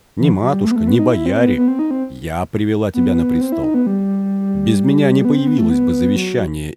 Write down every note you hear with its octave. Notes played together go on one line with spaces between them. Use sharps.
E3
F#3
F#3
G3
A3
B3
A3
B3
D#4
E4
C4
B3
B3
C4
D#4
C4
B3
C4
E4
D#4
B3
G3
B3
C4
B3
A3
B3
F#3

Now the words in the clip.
ни матушка, ни бояре, я привела тебя на престол. Без меня не появилось бы завещание